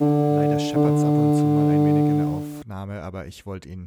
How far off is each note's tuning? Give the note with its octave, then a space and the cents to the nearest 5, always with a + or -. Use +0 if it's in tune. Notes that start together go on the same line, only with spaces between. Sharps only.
D3 +5
D3 +15